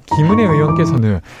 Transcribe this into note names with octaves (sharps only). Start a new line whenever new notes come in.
G#2 A#5
G#2 C#6
E3 C#6
E3 D6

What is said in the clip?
김은혜 의원께서는